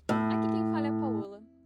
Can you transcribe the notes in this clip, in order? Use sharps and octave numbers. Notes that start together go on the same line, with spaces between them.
A2